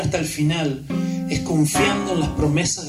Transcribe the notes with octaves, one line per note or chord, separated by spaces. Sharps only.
F3 G3 C4
C2 C3 C#4 D4 F#5